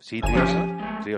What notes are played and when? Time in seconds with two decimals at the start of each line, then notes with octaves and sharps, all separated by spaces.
0.23 G1 G#5 D#7
0.35 F3 C#4 G4
0.79 G#3 A3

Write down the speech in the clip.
Sí, Una trío para sí.